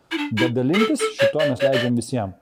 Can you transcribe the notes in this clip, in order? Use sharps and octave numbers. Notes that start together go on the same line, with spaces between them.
E4
D4
E4
G#4
A4
A4
C#5
D5
C#5
D5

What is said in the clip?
bet dalintis šituo mes leidžiam visiems.